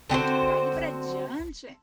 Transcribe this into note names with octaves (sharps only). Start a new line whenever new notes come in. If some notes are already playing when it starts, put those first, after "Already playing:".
D3 C4 F#4 C5